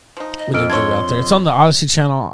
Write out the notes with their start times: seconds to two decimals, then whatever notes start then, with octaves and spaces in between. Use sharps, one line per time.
0.17 F3 D#4
0.39 D#5
0.54 F2 A4 D#5 F6 D7
0.70 D4 A4 C#5 C6 G#6